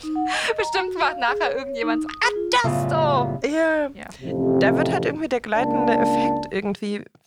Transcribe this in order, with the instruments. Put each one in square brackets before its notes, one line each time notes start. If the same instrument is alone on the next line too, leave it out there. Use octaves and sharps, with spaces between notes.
[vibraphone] D#4
F#5
D#5
A#5
F#4
F5
G#4
C#5
D#4
D#6
G#4
F4
[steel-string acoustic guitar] F#2 A2 C#3 G3 B3 F4
[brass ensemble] A1 F2 C3
C#2 A#3 D4 D5 A5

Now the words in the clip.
Bestimmt macht nachher irgendjemand so, ah, das doch. Ja. ja. Da wird halt irgendwie der gleitende Effekt irgendwie